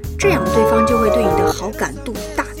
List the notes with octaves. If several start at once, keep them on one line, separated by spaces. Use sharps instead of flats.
D2 C#5
A4
D6
D#3
F#4 D#5
D#4 G#4 A#4 G5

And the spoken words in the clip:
这样对方就会对你的好感度大